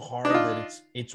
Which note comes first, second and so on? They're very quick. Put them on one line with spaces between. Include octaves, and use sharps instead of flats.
D4 D#4 F4